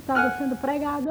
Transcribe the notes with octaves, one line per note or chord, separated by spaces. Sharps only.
F#5 G#5 F6 F#6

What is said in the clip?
estava sendo pregado